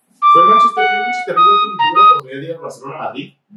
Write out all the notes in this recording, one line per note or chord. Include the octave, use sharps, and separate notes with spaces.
D6
F#5
D#6
A#5
D#6